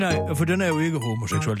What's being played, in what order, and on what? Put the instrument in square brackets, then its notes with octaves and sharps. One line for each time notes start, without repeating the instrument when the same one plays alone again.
[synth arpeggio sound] F#2 D#3 G#3 G#5
A#5
B5
D#3 D#6